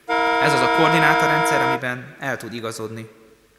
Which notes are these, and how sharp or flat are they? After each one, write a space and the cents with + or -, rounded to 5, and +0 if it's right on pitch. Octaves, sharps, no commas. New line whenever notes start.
E4 -15 A#4 +0 F5 +35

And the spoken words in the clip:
Ez az a koordinátorrendszer, amiben el tud igazodni.